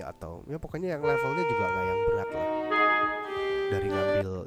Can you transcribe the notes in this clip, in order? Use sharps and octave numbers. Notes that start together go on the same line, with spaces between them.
A#4
D#4 F#4
G#4
G4
D4 D5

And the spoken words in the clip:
atau ya pokoknya yang levelnya juga nggak yang berat lah. Dari ngambil